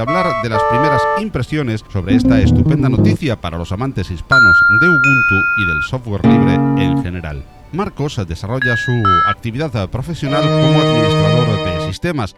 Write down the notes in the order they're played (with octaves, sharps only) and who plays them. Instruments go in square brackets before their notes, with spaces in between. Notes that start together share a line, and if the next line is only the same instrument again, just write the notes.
[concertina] E5 C#6
A4 D5
[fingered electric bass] B3 C4
A#1 C4
E2 A#2 D#3 B3
D#3
C3
G#2 D#3 F3
[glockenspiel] F6
D#7
[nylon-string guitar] C#3 A#3
[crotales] G#6
E6
[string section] D#3 D#5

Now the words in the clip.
hablar de las primeras impresiones sobre esta estupenda noticia para los amantes hispanos de Ubuntu y del software libre en general. Marcos desarrolla su actividad profesional como administrador de sistemas